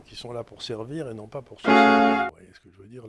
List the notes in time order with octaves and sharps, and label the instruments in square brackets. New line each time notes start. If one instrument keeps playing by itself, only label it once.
[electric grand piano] A3 C#4 [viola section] F#4 F5 [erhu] G#4